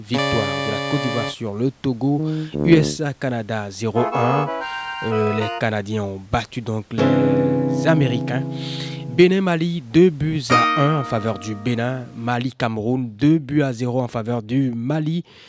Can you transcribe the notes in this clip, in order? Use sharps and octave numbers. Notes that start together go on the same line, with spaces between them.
C#3 D5
D#3
D2
A3 E4 F4 G#4 A4
A#3 B3 G#4 C#6 E6
C#4 E4 B4
G5 A#5 C6 F6 G6
B4 E5 F#5 D#6 E6
F4 A#4 A#5 D#6 F#6
C#3 E3 C4 D4 E4
A#3 D#4 D#5